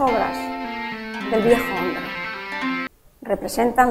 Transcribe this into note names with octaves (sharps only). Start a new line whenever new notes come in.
C4 F4 A4
A#3
A3
A#3
G3 C4
C4
D#3 D4
F3 C4
C4
G3
F3
A3
G3
D4
F3 C4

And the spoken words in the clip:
obras, del viejo hombre. Representan